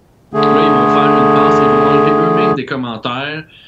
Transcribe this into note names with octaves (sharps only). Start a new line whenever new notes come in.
D3 A3 G#4